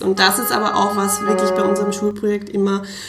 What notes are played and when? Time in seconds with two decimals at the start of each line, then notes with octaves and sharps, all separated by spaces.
0.17 G#4
1.27 F#3